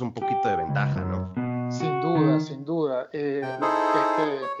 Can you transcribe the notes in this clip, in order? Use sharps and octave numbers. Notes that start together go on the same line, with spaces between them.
G4
C#2
F#2
B2
F#4
D#3
C3 G5
D#4 E4 G#4 A4 C5
C#5